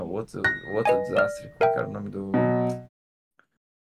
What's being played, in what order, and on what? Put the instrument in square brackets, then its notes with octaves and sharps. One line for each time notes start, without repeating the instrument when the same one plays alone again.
[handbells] F#6 [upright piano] A#6
[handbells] B4 D#5 G#5
D5 F6
A#4 E5 G5
[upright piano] B2 F#3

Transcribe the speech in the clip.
O outro, o outro desastre. Como que era o nome do.